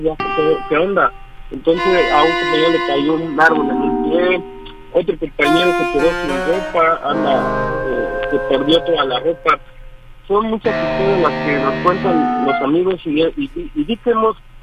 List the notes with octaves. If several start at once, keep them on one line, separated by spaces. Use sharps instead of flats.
G4
F4 B4
A#3 B3 D#4 G4 F#5 A#5
F4
F3
F#3
D#4
C3 D#3 G#3 C5
C#3
D#2 C3
B3 A4
F5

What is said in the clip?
Ya, ¿qué, ¿qué onda? Entonces a un compañero le cayó un árbol en un pie, otro compañero se quedó sin ropa, anda, eh, se perdió toda la ropa. Son muchas historias las que nos cuentan los amigos y, y, que hemos